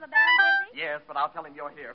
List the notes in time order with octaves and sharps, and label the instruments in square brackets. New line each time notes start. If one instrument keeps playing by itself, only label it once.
[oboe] A5
B5
G5